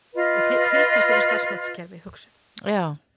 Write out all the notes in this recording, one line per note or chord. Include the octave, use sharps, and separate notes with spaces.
F4 B4 D#5